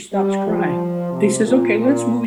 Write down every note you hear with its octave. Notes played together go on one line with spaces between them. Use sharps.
G3
F3
C3
A#2
A#2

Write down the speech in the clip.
stops crying. And he says, Okay, let's move